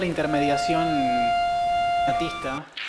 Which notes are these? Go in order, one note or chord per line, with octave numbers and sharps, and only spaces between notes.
F5
D6